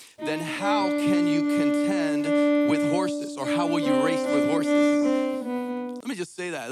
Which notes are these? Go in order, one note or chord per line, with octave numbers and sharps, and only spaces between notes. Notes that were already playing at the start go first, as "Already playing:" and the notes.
D#4
D4
D4
D4
D4
D4
C4
D4
D4
C4
B3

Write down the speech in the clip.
then how can you contend with horses? Or how will you race with horses? Let me just say that.